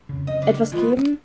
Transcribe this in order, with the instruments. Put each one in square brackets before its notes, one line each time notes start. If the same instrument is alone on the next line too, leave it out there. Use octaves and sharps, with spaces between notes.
[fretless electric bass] F2 C#3
[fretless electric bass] C#3 F3 C4 [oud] D#5
[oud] D4
[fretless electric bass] D#3 A3 [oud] G#3 B3 [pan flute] F4